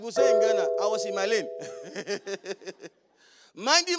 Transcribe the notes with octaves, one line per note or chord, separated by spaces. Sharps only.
G4 G#4 B4 E5